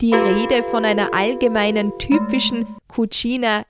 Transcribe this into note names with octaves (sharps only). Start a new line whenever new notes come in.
F4 G4 A4 B4 F5 B5
G#3 A3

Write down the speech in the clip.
die Rede von einer allgemeinen typischen Cucina